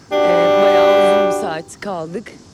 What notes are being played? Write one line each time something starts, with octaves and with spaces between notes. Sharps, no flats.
B3 D4 F#4 G4